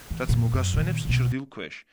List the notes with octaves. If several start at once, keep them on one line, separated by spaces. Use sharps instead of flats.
D#3 E3
F2 A#2
F#2
A#2 D#3
B1 B2